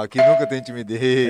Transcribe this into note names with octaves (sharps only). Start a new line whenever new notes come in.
E5